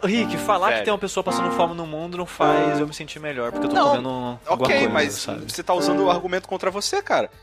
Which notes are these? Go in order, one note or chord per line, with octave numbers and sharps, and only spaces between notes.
A#2 G3 D4
A#2 F3 C4 F4 A#4
D3 G3 D4 F4
G2 D#3 G3 A#3 D4
A#2 G#3 D#4 A#4
D3 G3 D4 G4